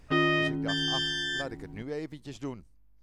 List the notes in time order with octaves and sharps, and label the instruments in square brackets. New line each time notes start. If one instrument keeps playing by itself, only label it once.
[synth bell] D#3 C#4 F4 [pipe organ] D#5
[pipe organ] G6 A6